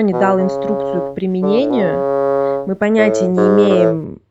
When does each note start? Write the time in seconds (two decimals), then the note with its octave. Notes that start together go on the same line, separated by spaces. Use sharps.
0.13 B2
0.38 C#3
1.42 D3
1.59 A2
1.70 B2
1.82 C#3
2.98 A2
3.37 G#2
3.69 G#2
3.76 A2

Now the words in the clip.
не дал инструкцию к применению, мы понятия не имеем,